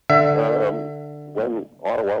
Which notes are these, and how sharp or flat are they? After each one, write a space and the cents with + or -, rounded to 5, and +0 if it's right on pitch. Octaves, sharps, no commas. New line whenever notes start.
D3 +10 E5 +25